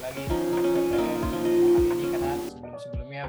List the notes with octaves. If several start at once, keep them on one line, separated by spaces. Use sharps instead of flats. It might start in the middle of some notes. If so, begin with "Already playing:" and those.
C#4
F3 D#4
D#4
C#4
C#4
F4
A#3 D#4
F4
F3
D#5
F3
C#4